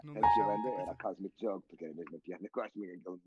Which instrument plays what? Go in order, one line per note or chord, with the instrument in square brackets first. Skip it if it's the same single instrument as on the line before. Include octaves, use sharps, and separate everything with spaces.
[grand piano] G#5 A#5